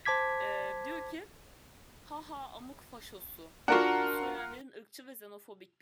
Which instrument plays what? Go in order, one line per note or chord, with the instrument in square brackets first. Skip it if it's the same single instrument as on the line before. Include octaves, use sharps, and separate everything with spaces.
[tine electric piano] C5 A5 D6 G#6 B6
[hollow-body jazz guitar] D4 F#4 [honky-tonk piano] F4 A#4 F#5